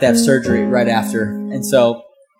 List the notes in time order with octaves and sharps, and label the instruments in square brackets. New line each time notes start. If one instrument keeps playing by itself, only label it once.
[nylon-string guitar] A#3
G#3 C4 C#5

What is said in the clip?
to have surgery right after. And so,